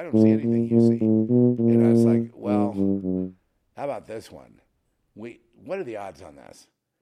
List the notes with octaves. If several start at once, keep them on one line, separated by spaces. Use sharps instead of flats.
A2
A#2
A#2
A2
B2
A#2
G#2
G2
F#2